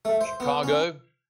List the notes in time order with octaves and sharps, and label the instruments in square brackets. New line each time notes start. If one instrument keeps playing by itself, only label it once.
[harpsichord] A3
C5
B3
C#4